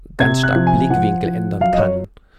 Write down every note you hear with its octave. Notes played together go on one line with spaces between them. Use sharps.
C3 G#6
F#6
F3
G#5
F3 F#5
F3
F#3 F5
D#5
C#5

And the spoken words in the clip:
ganz stark Blickwinkel ändern kann.